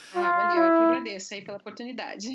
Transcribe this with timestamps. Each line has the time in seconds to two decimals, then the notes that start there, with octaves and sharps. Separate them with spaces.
0.16 F4
0.56 E4